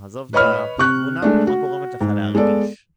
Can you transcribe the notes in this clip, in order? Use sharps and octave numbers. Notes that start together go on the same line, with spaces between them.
B4 C#5 D#5 B5 F6
C3 C#6 F#6
G#3 A3 D4
F#4
G#2
G#3 B3 A4 D5